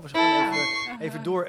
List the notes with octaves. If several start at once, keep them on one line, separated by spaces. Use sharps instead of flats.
E4 A4
C#6 C7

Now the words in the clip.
We gaan even, even door.